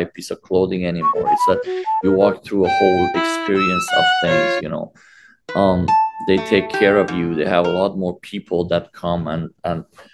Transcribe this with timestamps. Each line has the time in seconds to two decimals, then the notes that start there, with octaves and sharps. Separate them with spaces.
1.02 C#6
1.15 A4
1.26 G#5
1.39 B5
1.53 B4
1.66 F#4
1.86 A5
2.02 A#4
2.20 A#4
2.65 G5
3.14 E4
3.57 E6
3.90 F#5
4.27 F4 C#5
5.49 B4
5.88 A5
6.37 A3
6.74 G4
7.08 G#2
7.64 A#4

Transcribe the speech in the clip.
a piece of clothing anymore. It's that you walk through a whole experience of things you know. Um, they take care of you. They have a lot more people that come and and